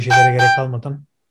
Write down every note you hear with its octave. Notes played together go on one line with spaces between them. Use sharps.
G5
G5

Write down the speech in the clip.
şeylere gerek kalmadan